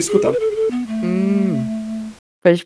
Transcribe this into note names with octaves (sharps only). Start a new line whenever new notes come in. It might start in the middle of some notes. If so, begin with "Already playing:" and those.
G#4
A4
B4
A4
G#4
A4
B3
A3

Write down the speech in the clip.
escutado. Hum. Pode